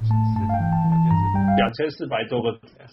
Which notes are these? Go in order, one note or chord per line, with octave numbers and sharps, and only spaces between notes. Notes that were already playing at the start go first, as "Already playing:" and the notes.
Already playing: A2
A3 A5
G2 A5
F5
G5
E3
A5
E3
A5
G2 A#5
G3 G5
F5